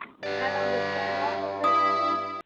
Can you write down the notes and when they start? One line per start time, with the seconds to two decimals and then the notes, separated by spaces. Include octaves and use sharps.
0.23 G2 F#4 D5
1.64 E4 D#6